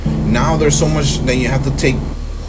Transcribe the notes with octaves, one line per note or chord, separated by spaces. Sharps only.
C2 D#3 A3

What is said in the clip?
Now there's so much that you have to take